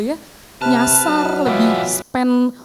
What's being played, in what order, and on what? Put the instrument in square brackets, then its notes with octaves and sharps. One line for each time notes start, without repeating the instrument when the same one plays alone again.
[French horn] C3 [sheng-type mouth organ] B4 F6 [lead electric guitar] A5
[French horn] F#3
[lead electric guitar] B2 E3 [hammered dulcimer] B3 D6 [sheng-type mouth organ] F4 E5